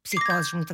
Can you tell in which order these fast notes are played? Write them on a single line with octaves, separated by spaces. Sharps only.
C7 D6 A#6 G#6 G6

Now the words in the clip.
psicoses muito